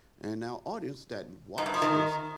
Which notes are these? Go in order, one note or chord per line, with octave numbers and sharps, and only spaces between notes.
G#2
G2
F3
D#3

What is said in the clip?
and our audience that watch this